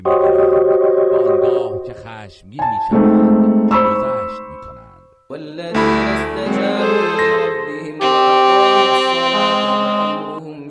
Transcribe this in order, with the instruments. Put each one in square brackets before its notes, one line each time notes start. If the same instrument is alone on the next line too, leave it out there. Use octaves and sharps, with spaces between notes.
[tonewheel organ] F#4 G4 C5 C#5 D#5
[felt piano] G#5 A5
G#3 A3 C4 D#4
C5 B5 C#6 E6
[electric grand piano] D2 E4 B5 [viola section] A3
[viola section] D#3 F#3 C4 [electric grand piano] G#3
[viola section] G#4 A4 C5
[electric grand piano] A#6
[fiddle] C4 [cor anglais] G4
[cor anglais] G#3